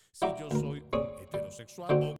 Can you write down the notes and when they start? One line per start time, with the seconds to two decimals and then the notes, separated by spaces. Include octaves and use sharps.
0.22 F#3 G3 E4 F#4 G4 A#5
0.51 D2 A#4
0.93 C4 D4 G#4 C#5 C#6 D#6
1.34 G3
1.89 D3 D4 D#4 F#4 G4 C5